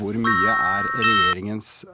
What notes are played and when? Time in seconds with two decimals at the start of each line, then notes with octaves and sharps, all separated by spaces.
0.24 C#6 E6 G6 A#6
1.02 E6 A#6 E7 G7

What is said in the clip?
hvor mye er regjeringens